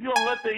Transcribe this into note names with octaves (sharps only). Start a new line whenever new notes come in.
G#5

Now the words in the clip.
going to let the